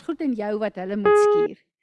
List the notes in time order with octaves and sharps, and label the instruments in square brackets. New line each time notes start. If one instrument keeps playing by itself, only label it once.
[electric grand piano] G#4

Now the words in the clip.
goed in jou wat hulle moet skuur.